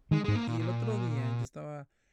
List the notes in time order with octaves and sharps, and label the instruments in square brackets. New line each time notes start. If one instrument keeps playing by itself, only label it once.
[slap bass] D#3 [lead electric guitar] G#3
[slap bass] G#2 [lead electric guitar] G#3
[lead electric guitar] A#3
A#2
A#2